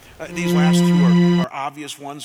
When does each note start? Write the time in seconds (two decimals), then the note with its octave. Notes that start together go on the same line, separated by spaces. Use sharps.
0.24 F3 B5